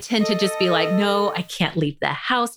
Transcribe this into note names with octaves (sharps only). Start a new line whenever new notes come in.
A4 D#5